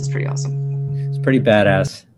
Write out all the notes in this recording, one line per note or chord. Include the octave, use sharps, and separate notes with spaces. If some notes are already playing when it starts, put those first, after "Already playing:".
Already playing: C#3
C#3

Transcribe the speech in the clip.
Is pretty awesome. It's pretty badass.